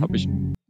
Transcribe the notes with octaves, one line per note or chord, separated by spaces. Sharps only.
F#1 F2 C#3 F#3
G3